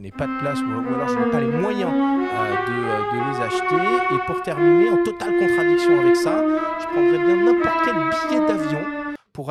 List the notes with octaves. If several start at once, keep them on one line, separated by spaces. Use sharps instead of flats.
C4
B3
A#3
B3
C#4
F#4
G4
G#4
F#4
F4
F4
D#4
E4
F4
E4
E4
D#4
D4